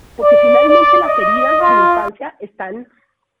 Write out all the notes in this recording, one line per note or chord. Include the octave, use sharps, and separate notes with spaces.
D5
D5
D#5
F4